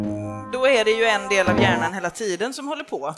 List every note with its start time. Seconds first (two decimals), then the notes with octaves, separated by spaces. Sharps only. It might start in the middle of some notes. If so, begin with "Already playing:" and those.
Already playing: G#2
0.20 C4
1.47 G#2
1.57 A#2 A#3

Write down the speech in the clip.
då är det ju en del av hjärnan hela tiden som håller på.